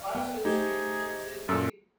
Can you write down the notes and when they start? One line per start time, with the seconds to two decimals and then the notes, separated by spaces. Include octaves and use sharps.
0.14 B3 F#5 G5
0.45 A3 D#4 G4 G#4 C5
1.49 F#2 A#2 A4